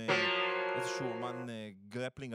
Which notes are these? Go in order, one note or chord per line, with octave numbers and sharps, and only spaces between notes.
F3 F#3 A#3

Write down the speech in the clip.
אה, איזשהו אומן אה, grappling,